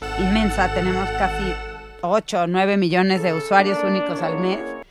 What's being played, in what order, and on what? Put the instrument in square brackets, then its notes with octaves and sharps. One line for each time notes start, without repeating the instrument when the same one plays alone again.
[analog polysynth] G#1 A4 F#5 E7
[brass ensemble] C#3 A4
A#3 D4
G#3 A#3 B3 C#4 E4 C#5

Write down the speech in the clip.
inmensa, tenemos casi 8 o 9 millones de usuarios únicos al mes,